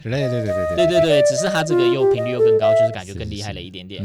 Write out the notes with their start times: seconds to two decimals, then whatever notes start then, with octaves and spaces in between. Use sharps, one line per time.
0.20 D#5
0.47 D#5
0.77 E5
0.94 E5
1.09 D5
1.36 D#5
1.68 F4
1.99 G4
2.16 D#5
2.38 A4
2.61 E5